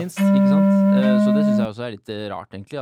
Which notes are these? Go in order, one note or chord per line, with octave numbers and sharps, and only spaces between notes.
G3
G#3